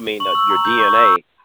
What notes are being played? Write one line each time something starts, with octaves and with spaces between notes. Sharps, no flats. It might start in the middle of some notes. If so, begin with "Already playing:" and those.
C#6 F#7
E6
A#5
G6
C#6
E6